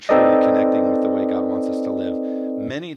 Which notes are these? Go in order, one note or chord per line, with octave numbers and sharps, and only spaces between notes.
C4 D#4 A4 B4 D5 D#5